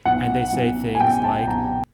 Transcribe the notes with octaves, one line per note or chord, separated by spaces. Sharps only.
B1 F#5
B1
G#5
B1 G5
A5
B1 A#5